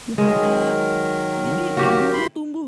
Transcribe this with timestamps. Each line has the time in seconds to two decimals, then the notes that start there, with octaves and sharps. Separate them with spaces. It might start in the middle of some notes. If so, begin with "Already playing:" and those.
0.18 D#3 F#3 G#3 A#4
1.77 F#4 G4
2.13 G2 B5 C6